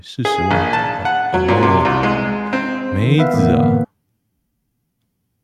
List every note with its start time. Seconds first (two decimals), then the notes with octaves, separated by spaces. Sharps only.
0.25 G#4
0.51 A#1
0.73 A5
1.05 F#5
1.34 F#3
1.48 A#2
1.63 C3
1.85 C2
2.03 G#3
2.53 C4
3.02 D#3 E3
3.18 B3 B4 E5 F5
3.34 A2 D3 E3 A#3 B3